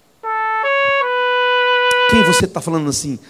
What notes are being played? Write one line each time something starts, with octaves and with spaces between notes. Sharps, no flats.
A4
C#5
B4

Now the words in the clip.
Quem você está falando assim?